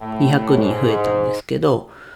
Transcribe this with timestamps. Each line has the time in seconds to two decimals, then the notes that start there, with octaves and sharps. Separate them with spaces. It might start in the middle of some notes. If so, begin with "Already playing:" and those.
Already playing: A2
0.55 G#2